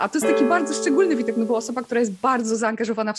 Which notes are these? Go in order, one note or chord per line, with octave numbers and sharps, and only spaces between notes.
A3 G4 A4 C#5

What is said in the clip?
a to jest taki bardzo szczególny widok, no bo osoba, która jest bardzo zaangażowana w